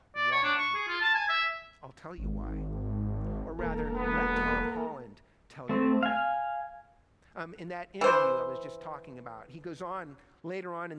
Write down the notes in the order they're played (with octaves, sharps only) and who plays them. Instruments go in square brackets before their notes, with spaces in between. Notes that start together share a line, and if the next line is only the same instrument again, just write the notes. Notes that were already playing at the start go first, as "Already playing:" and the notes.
[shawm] D5
C#5
D4
C#6
G#4
F4
A5
G#5
E5
[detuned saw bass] G#1
[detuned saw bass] E1 [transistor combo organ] A#3 A4 A#4
[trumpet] B3
[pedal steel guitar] A3 C4
F5 G#5
[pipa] E3 C5